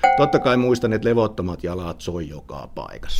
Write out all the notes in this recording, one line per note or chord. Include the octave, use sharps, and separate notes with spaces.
C5 F#5 G5